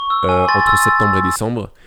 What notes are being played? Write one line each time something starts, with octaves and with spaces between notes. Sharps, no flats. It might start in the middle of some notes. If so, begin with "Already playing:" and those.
Already playing: C#6
E6
G#5
C6 A6
E6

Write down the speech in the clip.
euh, entre septembre et décembre.